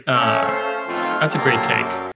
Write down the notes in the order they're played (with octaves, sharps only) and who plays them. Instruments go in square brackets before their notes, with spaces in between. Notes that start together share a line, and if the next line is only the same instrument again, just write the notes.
[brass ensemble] A3 C#4
C#4 A4 C5 F5
B1 F2 D#3 A3 F4
D3 F#3 A#3 G4 A4
F#2